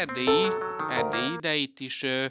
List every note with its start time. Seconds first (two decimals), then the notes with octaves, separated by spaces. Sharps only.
0.09 C4
0.27 C3 A4
0.44 F#3
0.61 F#3
0.79 D#3
0.96 D2 A#4
1.13 A#3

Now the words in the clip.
Erdélyi, erdélyi, de itt is